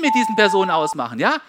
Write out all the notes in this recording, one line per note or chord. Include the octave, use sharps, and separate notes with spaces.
A5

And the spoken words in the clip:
mit diesen Personen ausmachen, ja?